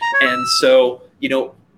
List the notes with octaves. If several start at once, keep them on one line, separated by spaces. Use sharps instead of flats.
A#5
C#5
E6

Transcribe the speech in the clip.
And so, you know,